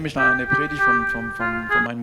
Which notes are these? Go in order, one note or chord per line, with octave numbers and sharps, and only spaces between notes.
G4
G4
G4
F4
G#4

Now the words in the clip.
mich an eine Predigt von, von, von, von meinem